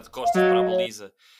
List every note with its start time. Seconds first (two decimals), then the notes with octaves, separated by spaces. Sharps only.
0.24 F5
0.35 F#3 D#5
0.48 F5
0.58 D#5
0.70 C#5